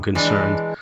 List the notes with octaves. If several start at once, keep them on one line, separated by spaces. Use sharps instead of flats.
E3 G#3 D4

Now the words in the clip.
concerned.